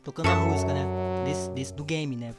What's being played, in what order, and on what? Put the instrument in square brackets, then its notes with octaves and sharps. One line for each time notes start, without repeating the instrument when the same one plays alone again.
[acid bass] F#2 [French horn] F#3 [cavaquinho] A4 E5 C#6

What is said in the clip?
Tocando a música, né? Desse, desse, do game, né?